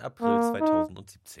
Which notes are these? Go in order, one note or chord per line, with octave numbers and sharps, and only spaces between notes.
A#3
D#4